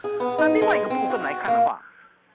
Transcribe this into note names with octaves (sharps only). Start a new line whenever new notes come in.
G#4
B3
D#4
G#3
C4
F#4
A#3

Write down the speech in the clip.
那另外一个部分来看的话，